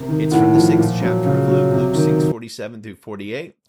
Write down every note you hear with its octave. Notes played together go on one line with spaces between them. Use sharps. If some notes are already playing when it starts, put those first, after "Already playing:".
Already playing: C3 A#4
D#3
A2 F#5
F3
A#2
F#3
C#3
F#3
C3
D#3